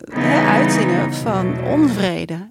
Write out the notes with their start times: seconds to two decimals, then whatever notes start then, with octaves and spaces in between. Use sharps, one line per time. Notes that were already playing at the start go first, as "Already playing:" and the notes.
0.14 C#3 E3 G3 B3 D#4
1.19 E2 B2 F#3 A3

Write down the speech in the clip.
uitingen van onvrede.